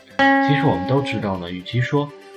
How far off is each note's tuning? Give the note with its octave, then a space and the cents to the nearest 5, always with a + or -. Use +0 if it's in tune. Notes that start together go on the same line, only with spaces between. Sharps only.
C#4 -25